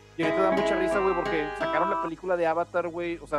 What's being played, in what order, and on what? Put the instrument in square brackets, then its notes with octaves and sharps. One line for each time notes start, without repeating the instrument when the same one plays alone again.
[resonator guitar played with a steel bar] G#3 [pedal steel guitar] E4
[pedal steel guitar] C#4
[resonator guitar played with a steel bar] G#3 [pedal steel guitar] E4
[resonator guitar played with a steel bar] C4 [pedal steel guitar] G4
[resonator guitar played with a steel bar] G#3
E4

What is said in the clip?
Y ahorita da mucha risa, güey, porque sacaron la película de Avatar, güey, o sea,